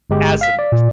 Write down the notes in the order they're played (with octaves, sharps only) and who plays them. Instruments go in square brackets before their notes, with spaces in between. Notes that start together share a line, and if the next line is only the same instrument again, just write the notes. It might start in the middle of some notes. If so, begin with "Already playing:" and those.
[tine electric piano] G1 G#3 G4
F5 B6
D5
[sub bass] A#2